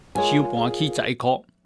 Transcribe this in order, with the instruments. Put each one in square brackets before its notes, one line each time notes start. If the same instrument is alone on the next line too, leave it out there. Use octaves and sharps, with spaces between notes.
[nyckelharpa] G#3 [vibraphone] F4 A#4 F5 [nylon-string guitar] C#5 G#5
[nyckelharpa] G#4